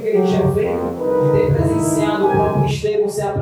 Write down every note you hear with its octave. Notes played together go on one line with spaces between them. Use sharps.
F#3 G4
F2
C2 D3 D#4 A#4 B4
D#3 E3 D#4 E4
G2 C4 G4 A#4 G#5